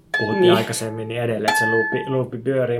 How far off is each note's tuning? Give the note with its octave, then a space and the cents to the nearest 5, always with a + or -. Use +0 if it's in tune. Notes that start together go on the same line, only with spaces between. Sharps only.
A5 -40
A5 -25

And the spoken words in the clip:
puhuttiin Niin. aikaisemmin, niin edelleen, että se loopi, loopi pyörii.